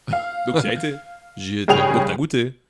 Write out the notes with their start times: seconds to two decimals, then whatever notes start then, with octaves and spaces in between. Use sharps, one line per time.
0.13 F5
1.68 G2 C#3 G#4 G5 F7